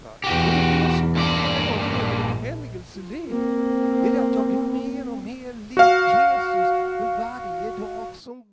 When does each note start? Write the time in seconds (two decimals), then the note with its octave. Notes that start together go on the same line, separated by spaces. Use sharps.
0.24 B1 E2 F#4 G4
1.15 G2 A#2 D5
1.84 A#1
2.95 F4
3.29 A#3 C4
5.77 F#4 F5